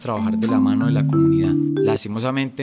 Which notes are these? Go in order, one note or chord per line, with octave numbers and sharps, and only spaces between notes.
A3
C4
D3
E4
D4
G4